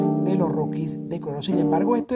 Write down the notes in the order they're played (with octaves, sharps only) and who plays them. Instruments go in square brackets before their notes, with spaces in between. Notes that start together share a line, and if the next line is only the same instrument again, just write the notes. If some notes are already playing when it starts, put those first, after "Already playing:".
Already playing: [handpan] D#3 F#3 A3 D4 G4
G3 A#3 D4 F#4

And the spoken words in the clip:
de los Rockies de Colorado. Sin embargo, esto